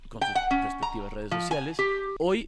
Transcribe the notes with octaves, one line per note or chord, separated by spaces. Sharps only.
G5
F#5
C#4
A#5
F3
G#5
G4